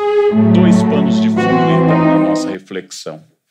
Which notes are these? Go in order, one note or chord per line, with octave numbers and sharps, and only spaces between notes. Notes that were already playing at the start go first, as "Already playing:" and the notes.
Already playing: G#4
A2 F#3 A3
E3 C4 F#4
D#4